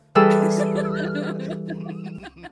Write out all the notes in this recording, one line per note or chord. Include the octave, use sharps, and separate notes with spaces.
E3 G3 G#4 A4 E6